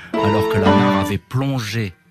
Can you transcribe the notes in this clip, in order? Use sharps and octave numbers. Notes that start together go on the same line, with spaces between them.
A3 E4 A#5
G2 D4 D5 B5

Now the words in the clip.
alors que la mare avait plongé